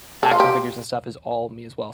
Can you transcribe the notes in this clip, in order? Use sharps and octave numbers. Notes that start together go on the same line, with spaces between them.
A4
F4
G4